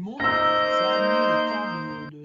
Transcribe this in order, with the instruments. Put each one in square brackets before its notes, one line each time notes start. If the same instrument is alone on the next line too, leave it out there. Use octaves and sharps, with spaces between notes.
[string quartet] A#3 C5 G6 [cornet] D#4 [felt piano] E6 A#6